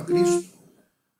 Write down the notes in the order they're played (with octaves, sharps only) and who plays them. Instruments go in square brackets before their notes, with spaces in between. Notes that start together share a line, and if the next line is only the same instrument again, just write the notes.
[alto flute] F4